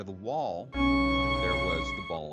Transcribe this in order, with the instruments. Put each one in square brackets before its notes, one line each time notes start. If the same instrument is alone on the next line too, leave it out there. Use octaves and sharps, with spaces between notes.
[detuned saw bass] B1 [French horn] C#3 [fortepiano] C#4 [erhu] C#6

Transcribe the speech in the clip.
of the wall, there was the ball